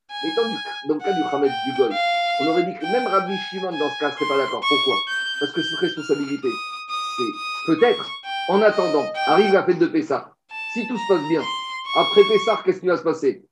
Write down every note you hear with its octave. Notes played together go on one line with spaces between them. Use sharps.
G#5
F#5
G5
F5
G5
G#5
G#5
C6
C#6
G6
G6
F6
D#6
D#6
D#6
C#6
G5
D#5
G5
A5
A#5
C6
C#6